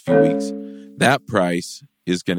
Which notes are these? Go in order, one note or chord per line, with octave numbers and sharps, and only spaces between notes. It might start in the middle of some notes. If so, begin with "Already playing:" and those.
G#3 C#4 A4 C#5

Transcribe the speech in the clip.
few weeks, that price is going